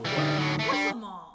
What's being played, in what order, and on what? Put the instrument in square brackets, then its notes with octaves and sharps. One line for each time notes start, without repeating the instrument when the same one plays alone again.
[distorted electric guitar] E3 G3
[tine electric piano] D3 D#4 D#6
[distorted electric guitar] A2 F#3
E3 A3
[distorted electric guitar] G3 [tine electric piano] D4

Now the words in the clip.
不会，为什么？